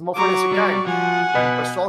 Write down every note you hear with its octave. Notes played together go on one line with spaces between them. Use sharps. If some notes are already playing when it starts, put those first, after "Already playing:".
F#3 A#5 C#6 D6
G3 D5
F3 F#5 G#5
B2 B4